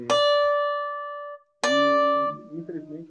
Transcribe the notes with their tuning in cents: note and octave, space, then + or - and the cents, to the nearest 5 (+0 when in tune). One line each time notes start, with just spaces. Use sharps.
D5 -15
D5 -5